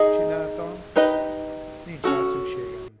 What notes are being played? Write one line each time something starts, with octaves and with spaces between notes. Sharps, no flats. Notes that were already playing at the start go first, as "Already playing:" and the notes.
Already playing: D#4 G#4 D#5
D#4 G4 B4 D#5
C#4 F#4 A4